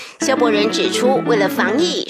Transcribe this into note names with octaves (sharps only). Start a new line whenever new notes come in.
A2 E4
A2 D4
F#3 D4
E4
F#3
E4
A2 F#4
A4
G#3
F#4
E3 E4
D4
A2
D4
A2 C#4
B3
A2 A3
F#3